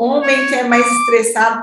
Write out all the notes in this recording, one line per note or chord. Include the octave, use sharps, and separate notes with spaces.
C#5
D6